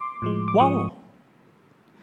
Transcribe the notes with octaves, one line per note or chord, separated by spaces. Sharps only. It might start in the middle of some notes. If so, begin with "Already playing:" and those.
Already playing: C6 D6
A2 F3 G#3
D6
G#2 F3 G#3 C#6 D#6